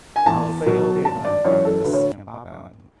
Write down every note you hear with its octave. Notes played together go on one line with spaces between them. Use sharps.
G#5
E2 A5
B2 F#3
G#1 A5
D5
F#2 E3 C#5
A4
D2 B4
C#5